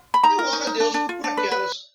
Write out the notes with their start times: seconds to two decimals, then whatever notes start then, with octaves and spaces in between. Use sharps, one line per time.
0.14 B5
0.23 D#4 A#5
0.39 A#4
0.53 D#4
0.67 D#4
0.80 D4
0.94 D4
1.09 F4
1.24 D4
1.37 B4
1.51 B4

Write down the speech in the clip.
eu oro a Deus por aquelas